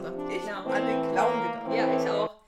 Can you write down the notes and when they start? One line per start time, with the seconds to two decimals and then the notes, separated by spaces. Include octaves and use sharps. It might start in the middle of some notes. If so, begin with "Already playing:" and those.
Already playing: C3 F3
0.16 D4
0.65 A2 E3 C4
1.16 A#3
1.65 A2 E3 C4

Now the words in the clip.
Clown. Ich habe an den Clown gedacht. Ja, ich auch.